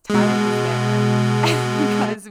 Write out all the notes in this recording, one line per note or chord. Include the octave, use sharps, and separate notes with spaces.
B2 G#3